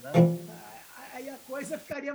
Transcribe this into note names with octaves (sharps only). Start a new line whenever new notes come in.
E3 F3 A3 C4 D4 E4